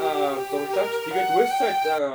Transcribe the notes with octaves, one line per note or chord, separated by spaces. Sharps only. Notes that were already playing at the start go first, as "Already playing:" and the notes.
Already playing: G4
G4
A#4
F#5
G5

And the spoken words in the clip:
зураглаач тэгээд West Side